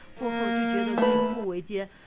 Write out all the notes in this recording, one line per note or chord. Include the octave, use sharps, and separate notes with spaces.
A#3
A3 B4